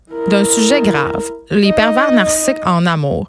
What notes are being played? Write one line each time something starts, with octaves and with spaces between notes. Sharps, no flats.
E4 A#4
D#4 D#5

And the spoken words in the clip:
d'un sujet grave, les pervers narcissiques en amour.